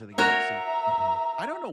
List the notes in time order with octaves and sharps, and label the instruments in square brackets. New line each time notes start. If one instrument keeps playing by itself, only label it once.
[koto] F#4 A#4 C#5 [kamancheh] E5 A#5